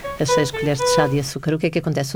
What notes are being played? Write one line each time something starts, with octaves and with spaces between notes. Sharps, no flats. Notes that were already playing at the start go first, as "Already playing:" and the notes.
C#5
B4
A4
B4